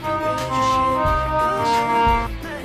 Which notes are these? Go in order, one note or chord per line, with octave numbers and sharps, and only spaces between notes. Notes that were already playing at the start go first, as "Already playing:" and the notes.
D#4
D#4
C4
C4
D#4
D#4
A#3
A#3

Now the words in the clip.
没有局限，歌声蔓